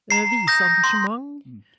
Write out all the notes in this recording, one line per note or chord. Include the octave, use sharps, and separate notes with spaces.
A#5 C7
D#6 G6 A#6
C6